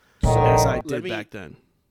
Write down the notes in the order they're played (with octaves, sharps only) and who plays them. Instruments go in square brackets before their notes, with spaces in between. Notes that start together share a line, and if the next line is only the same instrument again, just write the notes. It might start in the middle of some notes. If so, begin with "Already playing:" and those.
[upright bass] A#1 [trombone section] A2 D3 D#3